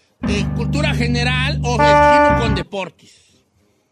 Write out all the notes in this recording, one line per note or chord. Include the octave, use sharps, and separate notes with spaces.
D2 G3 B3
D4
C2 F#3 C#4
B1 G#2 C#4